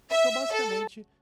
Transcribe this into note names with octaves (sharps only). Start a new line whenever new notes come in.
E5
A4